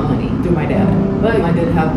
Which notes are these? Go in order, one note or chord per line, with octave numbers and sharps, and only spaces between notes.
A2 E3 G3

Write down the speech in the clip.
money through my dad. But I did have